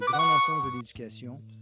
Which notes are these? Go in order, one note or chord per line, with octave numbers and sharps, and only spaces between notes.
B4
D6
F#5
C#6